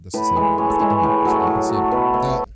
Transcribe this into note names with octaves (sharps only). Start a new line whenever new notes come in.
A2 B4
E3 G#3
A2 C#5
A4
E3 G#3 C#5
C#5
A2
F#3 A3
A2
F#3 A3
B2 B4
A3 C#5